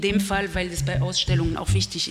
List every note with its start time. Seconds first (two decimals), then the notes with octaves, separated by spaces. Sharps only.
0.09 G3
0.32 F3
0.54 F3
0.77 C#3
0.94 C3
1.27 C3
1.45 A#2
1.68 G2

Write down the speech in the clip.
dem Fall, weil es bei Ausstellungen auch wichtig